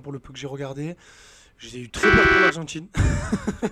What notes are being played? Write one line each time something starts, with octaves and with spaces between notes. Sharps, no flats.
E4 F#4 G4